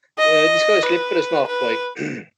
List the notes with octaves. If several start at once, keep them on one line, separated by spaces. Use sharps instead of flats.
D#5
B4
B4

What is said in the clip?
de, skal, jo slippe det snart, tror jeg.